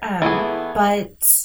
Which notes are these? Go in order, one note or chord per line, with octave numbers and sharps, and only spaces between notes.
E3 A3 B3 G#4